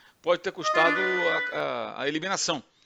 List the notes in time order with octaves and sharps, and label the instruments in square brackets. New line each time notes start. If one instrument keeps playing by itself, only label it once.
[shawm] D#5
F4
D4
B4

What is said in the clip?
pode ter custado a, a, a eliminação.